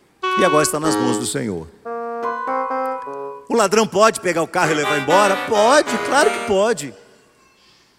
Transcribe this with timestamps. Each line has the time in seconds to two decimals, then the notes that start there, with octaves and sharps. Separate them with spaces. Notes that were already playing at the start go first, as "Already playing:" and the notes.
0.23 F#4
0.85 G#2
1.86 A#3
2.23 B4 C6
2.47 C4 C#6
2.70 C4
3.06 C#3
4.63 G2 B2 D3 E3
4.83 G#3 G4
5.10 C3 B3 C#4 D4
5.54 D3 D#5
5.86 E2 A#2 G#3 G#4 B4
6.19 G3 G#3 A#3